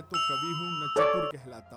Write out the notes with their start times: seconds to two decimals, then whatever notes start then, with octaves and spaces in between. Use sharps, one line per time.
0.14 E6 F7
0.96 A4 C#5 D5